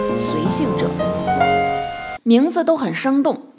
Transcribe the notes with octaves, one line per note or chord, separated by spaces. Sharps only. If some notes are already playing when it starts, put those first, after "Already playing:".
Already playing: G#3 C5
A#2
A#2
F2
D3
F2
F#1 D#5
F#1
F#5
C#3 F5